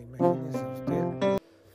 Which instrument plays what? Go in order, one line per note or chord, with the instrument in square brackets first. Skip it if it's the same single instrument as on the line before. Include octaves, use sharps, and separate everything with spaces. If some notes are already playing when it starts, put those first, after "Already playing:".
[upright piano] C3 [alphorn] F3
[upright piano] C4
[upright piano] C3 [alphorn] F3
[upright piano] G3